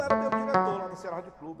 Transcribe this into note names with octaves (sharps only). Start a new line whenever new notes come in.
A3
A3
F#3